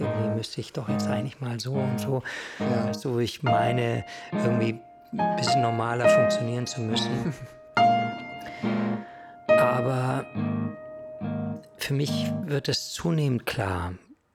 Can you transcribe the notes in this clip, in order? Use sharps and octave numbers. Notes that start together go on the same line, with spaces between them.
G#2 G#3 D#4 A#4
G#2 G#3 D#4 A#4
G#2 G#3 D#4 A#4
G#2 G#3 D#4 A#4
F3 G#3 D#4 F5
F3 G#3 D#4
F3 G#3 D#4 G#5
F5
F3 G#3 D#4 D#5
A#2 G#3 F4 A#4
A#2 G#3 F4 A#4 F5
A#2 G#3 F4 A#4
A#2 G#3 F4 A#4 D#5
G#2 D#3 A#3
G#2 D#3 A#3
G#2 D#3 A#3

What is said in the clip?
irgendwie müsste ich doch jetzt eigentlich mal so und so. Ja. Weißt du, wo ich meine, irgendwie ein bisschen normaler funktionieren zu müssen. Aber für mich wird es zunehmend klar,